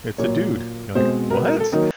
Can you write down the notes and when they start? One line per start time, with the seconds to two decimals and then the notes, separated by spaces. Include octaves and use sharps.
0.18 A#2 F#3 A#3 C#5
0.95 B2 G#3 C4 C5
1.30 A#4
1.34 B4
1.47 A#4
1.60 A4
1.73 D#3 F#3 A#3 D#4